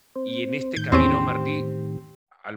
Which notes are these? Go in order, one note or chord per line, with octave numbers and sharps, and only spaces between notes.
C4 C5
A2 D#3 G6
E2 C4 C#4 G4 C5 D7